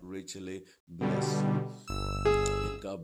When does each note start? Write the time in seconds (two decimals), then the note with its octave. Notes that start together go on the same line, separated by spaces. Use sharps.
1.01 B2 D3 G3
1.88 G1 E6
2.25 G#4